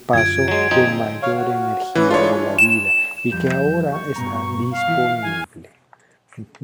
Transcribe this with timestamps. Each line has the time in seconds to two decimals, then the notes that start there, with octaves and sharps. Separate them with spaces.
0.13 F#2 D3 F4 G#6 D7
0.48 F#3 G#3
0.71 F3 C4 D#4
1.23 C#5 F5
1.36 F#4
1.95 E3 C#4 B4
2.11 G#3 A3 D4 F4 C#5
2.58 E7
3.32 F2 G3 G6
3.92 C#6
4.16 G2 B2 A#5
4.71 F5
4.88 E3 E4
5.22 G#5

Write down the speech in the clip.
paso de mayor energía de la vida y que ahora está disponible.